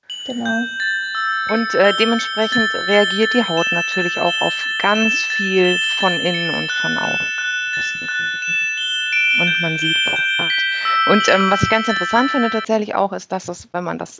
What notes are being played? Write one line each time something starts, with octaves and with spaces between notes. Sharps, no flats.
F#7
G6
A6
E6
C#7
G7
C#7
A6
G7
A6
E7
A6
G7
A6
E7
A6
G7
A6
C#7
F#6
E7
F#6
A6
F#6
E7
G7
D7
G6
G7
G6
B6
E6
F#7
E6
A6